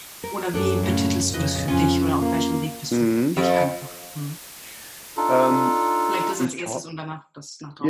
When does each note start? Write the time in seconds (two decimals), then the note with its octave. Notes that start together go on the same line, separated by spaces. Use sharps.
0.24 A#4
0.54 F#2 D4 A4 D5
0.83 A2 C#3
1.33 F2 C#3 B4 D#5
1.68 F2 C#4 F4 G#5
2.21 A#3
3.37 F2
5.17 D4 D#4 F4 A4